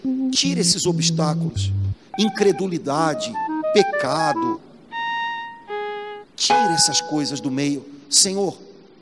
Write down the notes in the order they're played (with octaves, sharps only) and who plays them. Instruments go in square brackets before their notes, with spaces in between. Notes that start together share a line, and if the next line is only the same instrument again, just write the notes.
[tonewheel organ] C4
F3
E3
G2
G5
[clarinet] D4
D#5
A5
D#4
D#5
G5
D5
D#5
G#5
E4
[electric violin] A#5
G#4
[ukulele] B4 G#5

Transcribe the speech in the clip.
tira esses obstáculos. Incredulidade, pecado. Tira essas coisas do meio. Senhor,